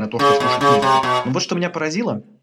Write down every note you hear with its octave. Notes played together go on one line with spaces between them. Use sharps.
C#3
B2
C#3
C3
B2